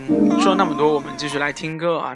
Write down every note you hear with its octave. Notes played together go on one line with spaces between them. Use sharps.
G#3 A#3 D4 D#4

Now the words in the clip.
说了那么多，我们继续来听歌啊。